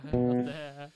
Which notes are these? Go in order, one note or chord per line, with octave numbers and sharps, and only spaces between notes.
B2